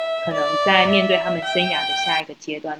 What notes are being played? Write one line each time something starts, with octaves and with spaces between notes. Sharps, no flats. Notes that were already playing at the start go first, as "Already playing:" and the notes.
Already playing: E5
D5
E5
G5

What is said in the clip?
可能在面对他们生涯的下一个阶段。